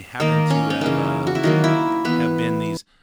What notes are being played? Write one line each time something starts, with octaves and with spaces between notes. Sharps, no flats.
D#3 A#3 D#4
C#4
C#4
C#3 E3 A#3 D#4
F#4
E4
D#3 F#3 A#3 D#4
E4
E3 B3 B4